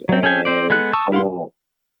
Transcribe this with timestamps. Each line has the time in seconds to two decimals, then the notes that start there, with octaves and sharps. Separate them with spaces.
0.09 F#3 C4
0.23 C#4 G#4 A4 G5 G#5
0.45 C4 C5 D5
0.70 G#3 B3 A4 F#6
0.93 A5 C#6 D#6 E6
1.12 E4 A#4 F5 F#5 C6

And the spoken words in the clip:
eh, solo,